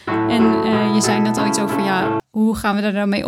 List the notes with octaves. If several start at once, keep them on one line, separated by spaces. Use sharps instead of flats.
A2 F#3 A3 E4 F#4
A2 F#3 A3 E4
B2 B3 E4
B2 B3 E4 A4
C#3 A3 C#4 E4
C#3 A3 C#4 E4
A2 A3 C#4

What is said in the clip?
En eh, je zei net al iets over, ja, hoe gaan we daar dan mee